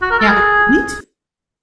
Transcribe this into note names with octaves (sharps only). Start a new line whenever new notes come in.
F#4
A#4
A4
G#4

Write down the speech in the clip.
ja, Niet?